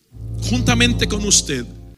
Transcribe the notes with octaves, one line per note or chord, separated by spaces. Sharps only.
A1 F2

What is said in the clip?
juntamente con usted